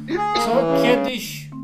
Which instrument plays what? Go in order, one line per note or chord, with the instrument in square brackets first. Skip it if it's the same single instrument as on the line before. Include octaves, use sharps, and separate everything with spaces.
[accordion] G#4
A#3
E3
C#3